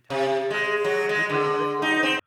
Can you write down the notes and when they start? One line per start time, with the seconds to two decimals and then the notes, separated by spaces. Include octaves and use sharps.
0.10 C3
0.50 G#3
0.84 F#3
1.09 G#3
1.30 D3
1.82 D#4
2.03 C4